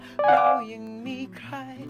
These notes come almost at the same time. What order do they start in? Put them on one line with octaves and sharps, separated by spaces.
D5 G#5 F#5 F5 D6